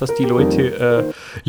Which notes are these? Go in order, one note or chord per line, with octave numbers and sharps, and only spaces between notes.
A#4
G4
F2 D#3 G3 A#3 A#4
A#4
D#3 A#3 C5